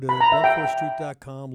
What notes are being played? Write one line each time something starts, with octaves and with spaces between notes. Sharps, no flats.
B5
A#5
E5
G5